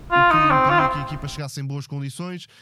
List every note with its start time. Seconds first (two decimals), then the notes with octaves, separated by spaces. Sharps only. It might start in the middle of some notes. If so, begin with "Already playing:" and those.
0.12 F4
0.31 D#4
0.51 C4
0.70 F4
0.79 C4